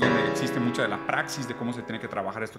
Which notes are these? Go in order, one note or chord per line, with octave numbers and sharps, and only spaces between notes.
C#3 E3 G3 C#5 A6 A#6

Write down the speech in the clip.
donde existe mucha de la praxis de cómo se tiene que trabajar esto